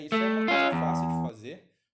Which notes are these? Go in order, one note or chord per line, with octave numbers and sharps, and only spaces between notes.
A3
C#4 F4
E2